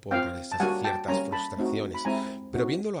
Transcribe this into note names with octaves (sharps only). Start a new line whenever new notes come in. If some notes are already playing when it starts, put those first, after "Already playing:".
C4 F4 F5 G5
A5
G3 A#3 D4 F#4 F#5 G#5
G5 A5
G3 A#3 C#4 G#5 A#5
A5 B5
A3 C4 D#4 F#4
B5
G#3 C4 E4 G#5 A#5
C4 D#4 F#4